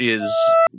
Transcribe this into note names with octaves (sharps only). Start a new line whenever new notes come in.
E5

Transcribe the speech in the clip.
is